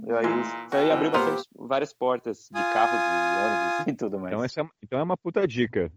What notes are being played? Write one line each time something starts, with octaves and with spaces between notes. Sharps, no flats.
A#2 E3 G#3
B2 F#4 G5
E3 C4
A#2 B3 F4 G4 A#4 C5
F4 G#5 D#6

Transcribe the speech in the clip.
Eu, aí, isso aí abriu bastante, várias portas de carros e ônibus e tudo mais. Então, essa é, então é uma puta dica.